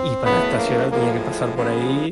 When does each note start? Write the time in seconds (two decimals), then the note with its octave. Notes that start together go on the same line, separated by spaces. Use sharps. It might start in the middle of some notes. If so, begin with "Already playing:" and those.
Already playing: C4
0.23 F#2 C#3 E3 A3 B3
0.56 A#3
0.89 A2 F3 G#3 A#3
1.55 C#3 F3 G#3 B3